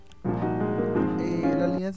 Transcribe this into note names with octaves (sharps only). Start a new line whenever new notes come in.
C2 A#2 F3
D#4 F#4
G#3
A#3
G#1 G#2 F3 G#3 C4
C#4 F4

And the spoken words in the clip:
Eh, las líneas